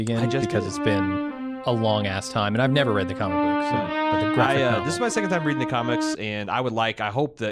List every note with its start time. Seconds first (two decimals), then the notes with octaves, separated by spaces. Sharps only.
0.11 F4
0.74 D4
1.36 C4
2.61 C4
3.23 D4
3.86 D#4
4.48 F4
5.11 D#4
5.73 D#4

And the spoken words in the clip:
again because did. it's been a long ass time, and I've never read the comic book, so Hmm. or the graphic I, uh, novel. this is my second time reading the comics, and I would like, I hope that